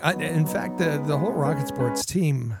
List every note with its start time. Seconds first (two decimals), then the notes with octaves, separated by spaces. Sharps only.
0.11 F#3 B3 D#4
0.44 F#3 B3 D#4
0.79 G#3 B3 D#4 B4
1.11 G#3 B3 D#4 B4
1.45 G#3 C#4 B4
1.78 G#3 C#4 B4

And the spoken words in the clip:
I, in fact, the the whole Rocket Sports team.